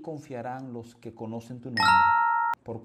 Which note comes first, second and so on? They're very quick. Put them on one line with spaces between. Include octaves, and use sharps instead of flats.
A#6 A5 E6 F6 A#5